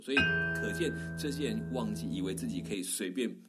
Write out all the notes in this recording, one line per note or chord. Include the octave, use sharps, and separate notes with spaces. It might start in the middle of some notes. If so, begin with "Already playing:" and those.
A1 E2 E3 G6 D#7 F7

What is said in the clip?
所以可见这些人忘记，以为自己可以随便